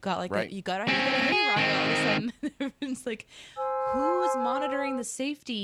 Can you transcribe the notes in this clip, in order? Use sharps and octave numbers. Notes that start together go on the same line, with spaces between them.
C4 C#4
G#4
D#3 C4
C5 G#5 E6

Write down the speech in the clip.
got like Right. a, you got a you got a hay ride all of a sudden. it's like who's monitoring the safety